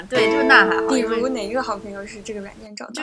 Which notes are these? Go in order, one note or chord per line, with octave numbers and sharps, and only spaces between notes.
A3 E4 A4